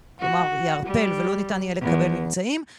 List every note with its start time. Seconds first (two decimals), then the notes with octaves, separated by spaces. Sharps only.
0.20 F#4
0.86 G3
1.81 E2